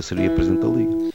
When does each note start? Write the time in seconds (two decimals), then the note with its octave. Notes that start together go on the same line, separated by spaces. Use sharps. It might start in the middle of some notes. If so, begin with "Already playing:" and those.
0.17 E3 E4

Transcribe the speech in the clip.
seria presidente da Liga.